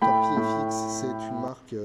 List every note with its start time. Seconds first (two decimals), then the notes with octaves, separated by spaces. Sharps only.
0.02 A2 G5 B5
0.36 A2